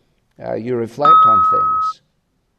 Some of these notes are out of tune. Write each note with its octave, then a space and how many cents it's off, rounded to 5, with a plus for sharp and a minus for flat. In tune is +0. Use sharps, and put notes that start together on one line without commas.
D#6 +45